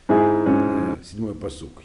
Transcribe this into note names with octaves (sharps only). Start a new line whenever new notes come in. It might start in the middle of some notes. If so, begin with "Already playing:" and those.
G#2 E4 G#4
G#2 C#4